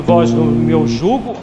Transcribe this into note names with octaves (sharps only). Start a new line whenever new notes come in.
A#2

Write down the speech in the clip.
vós o meu jugo